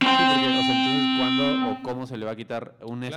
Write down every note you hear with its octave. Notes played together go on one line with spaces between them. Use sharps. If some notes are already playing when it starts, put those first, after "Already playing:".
C4 G5